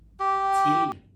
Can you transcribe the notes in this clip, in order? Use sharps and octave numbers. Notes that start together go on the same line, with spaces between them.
G4